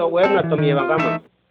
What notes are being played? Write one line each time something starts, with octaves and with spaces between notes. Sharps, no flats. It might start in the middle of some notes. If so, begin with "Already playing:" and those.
C4 A4
D#3 E3
D#3
F4
E3 A3 D#4 E5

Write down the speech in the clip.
web na tomia bangama.